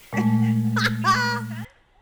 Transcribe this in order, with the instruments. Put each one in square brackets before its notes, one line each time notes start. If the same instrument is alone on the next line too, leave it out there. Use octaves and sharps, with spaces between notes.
[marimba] A#2 G#3 A3